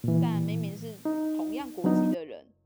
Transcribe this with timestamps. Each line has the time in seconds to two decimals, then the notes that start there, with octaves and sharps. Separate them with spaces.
0.04 A#2 E3
1.05 D#4
1.84 F#3 B3 D4 D#4